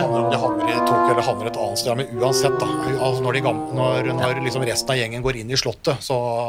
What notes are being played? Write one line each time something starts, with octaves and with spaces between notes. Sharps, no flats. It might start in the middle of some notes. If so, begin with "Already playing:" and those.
Already playing: A#2
A#3
B3
C4
E4
D#4
E4
B2 F4
A#2
C3 F#4
D#3
C3
D#3
A2
E3
A#2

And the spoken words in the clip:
handler om de havner i Tokyo eller havner et annet sted, men uansett, da. Altså når de gam, når, når liksom resten av gjengen går inn i slottet, så